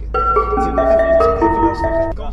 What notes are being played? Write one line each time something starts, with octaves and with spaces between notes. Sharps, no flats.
B4
G#4
C#4
E5
E5
A#4
E4
E4
E5